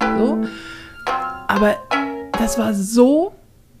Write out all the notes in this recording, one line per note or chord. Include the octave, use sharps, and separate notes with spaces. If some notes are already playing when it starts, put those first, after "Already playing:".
A3 E4 G4 B4
F6
F#3 C4 F4
C5
C#4 A#4 E5 G#5
F#3 G#4 C#5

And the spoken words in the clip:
So. Aber das war so